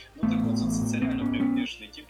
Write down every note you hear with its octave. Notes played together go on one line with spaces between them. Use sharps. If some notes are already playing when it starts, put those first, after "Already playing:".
A1 A3 B3
A2
A1
A2
A#1 A#3 C4
G#2 B3 C#4
A#1 B3 C#4